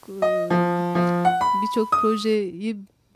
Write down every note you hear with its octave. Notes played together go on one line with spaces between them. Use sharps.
D#5
F3
F3
F#5
B5
D#6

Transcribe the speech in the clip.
e, birçok projeyi